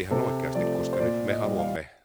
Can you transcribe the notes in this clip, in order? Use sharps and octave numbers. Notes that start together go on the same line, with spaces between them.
C3 A4
F3 A3 D5
C5
A#2 D5
D#5
G3
F5